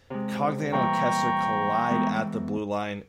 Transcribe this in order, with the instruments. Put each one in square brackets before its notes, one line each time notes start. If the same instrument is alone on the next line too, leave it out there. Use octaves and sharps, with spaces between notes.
[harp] C3 G#3
[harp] A#2 E3 G3 [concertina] G5 A#5 C#6
[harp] E3 G#3 B3